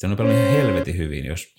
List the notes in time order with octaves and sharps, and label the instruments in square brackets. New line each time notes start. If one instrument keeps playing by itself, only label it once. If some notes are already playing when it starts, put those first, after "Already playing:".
[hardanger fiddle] C#4 C5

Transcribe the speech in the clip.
Se on ihan helvetin hyvin, jos...